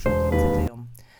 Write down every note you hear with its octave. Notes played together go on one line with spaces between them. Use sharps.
E1 C5
D#2 B4